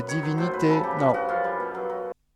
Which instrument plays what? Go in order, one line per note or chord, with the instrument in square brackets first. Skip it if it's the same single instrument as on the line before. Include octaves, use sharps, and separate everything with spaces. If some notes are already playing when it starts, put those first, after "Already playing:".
Already playing: [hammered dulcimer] F#2 B4
D#3 C#5
F#3 C5
A2 C5
A2 B4
C#3 A4
C#3 G4
F3 F#4
G2 F#4
F#2 F4
G3
B2
F#3
F#3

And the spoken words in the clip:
divinité, non.